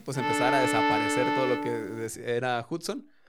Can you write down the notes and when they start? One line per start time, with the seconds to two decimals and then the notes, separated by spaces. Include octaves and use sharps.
0.20 D4 A4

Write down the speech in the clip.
Pues empezar a desaparecer todo lo que era Hudson.